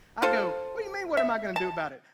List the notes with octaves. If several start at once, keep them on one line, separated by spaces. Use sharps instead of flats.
F4 A4 C5
E5
A5